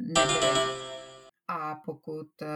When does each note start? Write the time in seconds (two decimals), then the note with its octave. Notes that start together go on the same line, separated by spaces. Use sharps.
0.16 C3 E4 G4
0.29 F4
0.42 C3 E4
0.56 E4